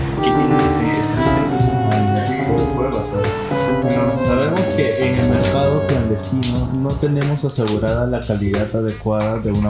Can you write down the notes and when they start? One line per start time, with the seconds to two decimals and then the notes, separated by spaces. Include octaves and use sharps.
0.17 D#3 G4
0.35 D3
0.51 D3 G4
0.85 D#4
1.17 C3 E4
1.26 C#3
1.34 D3
1.42 C#3
1.51 C3 F#4
1.67 C#3
2.27 C3
2.39 C#3
2.51 D3 G#4
3.18 A4
3.51 C#3 B4
3.68 C3
3.84 C#3 C#5
3.95 C#3
4.07 C3
4.17 B2 C5
4.35 A2
4.43 G#2
4.51 C#5
4.68 G2
5.01 G2
5.13 G#2
5.18 G2 C#5
5.29 G2
5.35 F#2